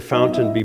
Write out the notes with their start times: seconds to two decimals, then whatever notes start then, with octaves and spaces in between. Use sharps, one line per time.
0.12 B2 F#3 D#4 D#5
0.33 E4 E5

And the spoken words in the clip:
fountain be